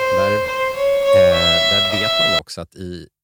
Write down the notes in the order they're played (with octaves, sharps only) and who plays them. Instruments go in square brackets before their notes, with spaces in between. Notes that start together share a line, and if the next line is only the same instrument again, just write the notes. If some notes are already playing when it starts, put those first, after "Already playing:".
Already playing: [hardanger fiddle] C5
C5
C#5
C#5
E5
E5